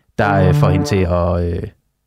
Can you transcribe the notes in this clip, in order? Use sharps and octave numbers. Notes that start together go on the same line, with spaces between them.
D3